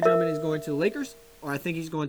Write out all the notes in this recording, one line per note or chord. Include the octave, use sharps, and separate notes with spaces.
A#4 E5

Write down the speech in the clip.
Drummond is going to the Lakers, or I think he's going